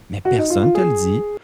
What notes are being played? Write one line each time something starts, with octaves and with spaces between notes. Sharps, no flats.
F#4
D#4
F4
F4
G#4